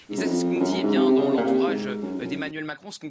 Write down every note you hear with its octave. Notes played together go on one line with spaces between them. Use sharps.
G#2
F#2
F2
F2
F#2
F#2
G#2
C3
C3
C#3
C3
A#2
C3
G#2
F#2
F#2
F2
F#2